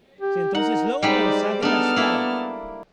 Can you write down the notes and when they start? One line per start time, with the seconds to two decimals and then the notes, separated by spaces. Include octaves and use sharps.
0.21 G4
0.55 D#4 A#4 F#5
1.03 G3 G#3 D#4 B4 C5 D5
1.62 B3 D4 D#4 A4 A5 F6
1.96 A#3 E4